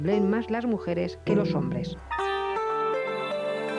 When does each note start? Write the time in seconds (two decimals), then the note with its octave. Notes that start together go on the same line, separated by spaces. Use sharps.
0.12 F#4 A4
1.27 D#3 F3 G3 B4
2.11 A#5 D#6 A6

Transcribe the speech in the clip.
Leen más las mujeres que los hombres.